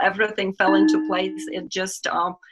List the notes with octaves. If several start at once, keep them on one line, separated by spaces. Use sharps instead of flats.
D#4